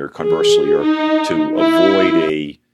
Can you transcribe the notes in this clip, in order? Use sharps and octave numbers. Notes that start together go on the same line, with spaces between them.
G#4
D#4
E4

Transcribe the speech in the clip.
Or conversely, or to avoid a